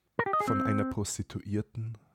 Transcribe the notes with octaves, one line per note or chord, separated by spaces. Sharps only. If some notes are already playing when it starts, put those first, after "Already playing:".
A#4
G4
D#5
G#4
C4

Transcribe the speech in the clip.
von einer Prostituierten